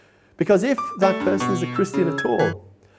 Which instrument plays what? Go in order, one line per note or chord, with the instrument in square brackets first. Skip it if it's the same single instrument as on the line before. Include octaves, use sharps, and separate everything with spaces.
[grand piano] D6
A3
G2
B2
E6
C#3
G#6
E3